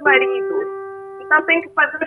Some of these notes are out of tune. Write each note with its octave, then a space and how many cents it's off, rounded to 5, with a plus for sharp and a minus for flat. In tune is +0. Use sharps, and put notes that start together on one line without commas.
G4 -10